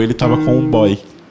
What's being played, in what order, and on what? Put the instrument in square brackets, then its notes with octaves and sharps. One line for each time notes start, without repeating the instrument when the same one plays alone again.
[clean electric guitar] D#3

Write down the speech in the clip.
ele tava com um boy.